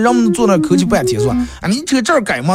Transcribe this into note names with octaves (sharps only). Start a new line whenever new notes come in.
F4
F4
F#4
D#4
C#4
A#3
F#4
G#4
B3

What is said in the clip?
让我们坐那儿客气半天是吧？啊，你车这儿改吗？